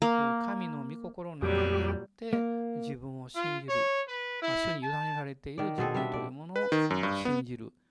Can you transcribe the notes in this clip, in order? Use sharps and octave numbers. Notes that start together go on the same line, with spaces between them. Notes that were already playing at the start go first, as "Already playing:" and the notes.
A#3
F2 A#2 F#3 G3 G4
A#3
F4
C#5
B4
E4
A5
D#3 D5
B2 C4 G#4 A4
G3 D4 E5
D5
B4
D#3
F#2
G2
B3